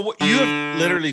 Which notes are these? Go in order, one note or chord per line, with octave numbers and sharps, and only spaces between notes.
D3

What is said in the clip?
what you have literally